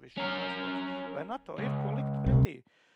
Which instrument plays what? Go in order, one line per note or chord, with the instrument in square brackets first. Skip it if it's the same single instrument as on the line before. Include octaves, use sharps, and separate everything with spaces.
[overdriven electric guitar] C#4 A#4
C#2
[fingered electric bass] C2